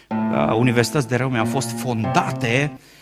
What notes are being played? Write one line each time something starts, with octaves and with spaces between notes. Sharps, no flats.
A2
A#2
C3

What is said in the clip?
uh, universități de răume au fost fondate